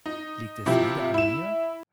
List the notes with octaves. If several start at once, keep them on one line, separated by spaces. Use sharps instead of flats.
D#4
C3 F3 E4 G4
E4 E7